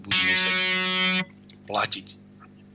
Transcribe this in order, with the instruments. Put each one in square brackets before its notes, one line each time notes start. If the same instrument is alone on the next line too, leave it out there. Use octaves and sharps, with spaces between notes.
[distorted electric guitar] F#3